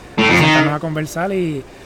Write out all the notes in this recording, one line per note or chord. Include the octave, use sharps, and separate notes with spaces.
A2
F2
D#3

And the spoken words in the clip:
de sentarnos a conversar y